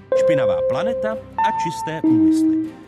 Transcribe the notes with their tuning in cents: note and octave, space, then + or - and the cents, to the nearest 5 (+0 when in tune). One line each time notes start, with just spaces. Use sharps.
C5 +0
A5 +30
D#4 +35